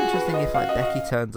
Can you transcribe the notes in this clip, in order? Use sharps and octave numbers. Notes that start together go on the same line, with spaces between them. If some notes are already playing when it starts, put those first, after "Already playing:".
Already playing: F4 F#4 G#4
B4
D#5
F#4 F5
D#5
D#5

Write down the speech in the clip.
interesting if like Becky turns